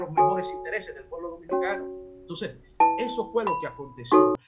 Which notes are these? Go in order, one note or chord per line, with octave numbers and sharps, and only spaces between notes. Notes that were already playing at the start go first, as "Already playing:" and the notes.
F#4 A4 C#5 G#5
C#4 F#4 C#5
E4 B4 A5
B5
D#4 F#4 A4 C#5 C#6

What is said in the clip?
los mejores intereses del pueblo dominicano. Entonces, eso fue lo que aconteció.